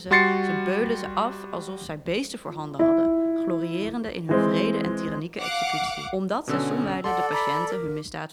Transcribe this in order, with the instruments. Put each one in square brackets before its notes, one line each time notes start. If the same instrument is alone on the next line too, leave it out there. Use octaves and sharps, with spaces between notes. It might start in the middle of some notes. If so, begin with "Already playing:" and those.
[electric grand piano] G3 F#4 C6 A6 C7 C#7
[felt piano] E4
[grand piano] E3 G#3 C4
[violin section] F5 F#5 D6
[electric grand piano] B2 D3 E6 [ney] C#4
[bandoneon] A4 D5 [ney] F#5 [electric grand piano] C6
[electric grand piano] A#5 D6 B6 [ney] B5
[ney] A#4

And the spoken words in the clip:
ze, ze beulen ze af alsof zij beesten voor handen hadden, glorierende in hun vrede en tyrannieke executie. Omdat zij somwijlen de patiënten hun misdaad